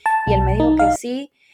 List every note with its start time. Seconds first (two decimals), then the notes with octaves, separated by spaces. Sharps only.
0.06 A5
0.27 B1
0.60 D#4
0.79 F5